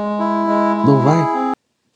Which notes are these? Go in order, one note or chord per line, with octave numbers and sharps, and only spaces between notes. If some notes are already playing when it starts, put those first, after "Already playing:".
Already playing: G#3
E4
G#3
E4
G#4
C4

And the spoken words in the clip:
Não vai.